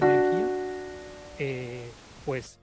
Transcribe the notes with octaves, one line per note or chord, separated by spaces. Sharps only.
D4 F#4